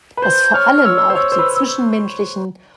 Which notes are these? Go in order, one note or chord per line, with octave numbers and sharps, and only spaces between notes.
B4
C5 G6
C#5 F6
C#5 E6
C5
C#5 E6
C5
B4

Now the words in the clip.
was vor allem auch die zwischenmenschlichen